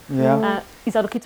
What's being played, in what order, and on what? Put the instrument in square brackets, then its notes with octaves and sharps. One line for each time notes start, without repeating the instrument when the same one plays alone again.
[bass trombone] A3